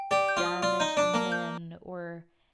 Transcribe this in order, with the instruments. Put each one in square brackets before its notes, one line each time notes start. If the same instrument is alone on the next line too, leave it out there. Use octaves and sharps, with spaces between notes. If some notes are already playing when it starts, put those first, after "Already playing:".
Already playing: [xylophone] G5
[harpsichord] G4 [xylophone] D5
[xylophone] G6
[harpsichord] F4
[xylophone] D#6
[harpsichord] F4 [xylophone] D5
[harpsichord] D#4 [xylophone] G6
[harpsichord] D4 [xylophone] D5
[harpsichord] A#3 [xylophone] A5
[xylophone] G6